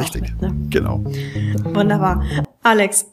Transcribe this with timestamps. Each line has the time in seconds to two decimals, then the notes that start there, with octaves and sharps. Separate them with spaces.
0.15 A1
0.42 D2
0.80 G#2
1.06 C#3
1.35 G#2
1.65 E3
1.86 D#3
2.09 C#2
2.31 D3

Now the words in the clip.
Richtig. mit. Ne? Genau. Wunderbar. Alex,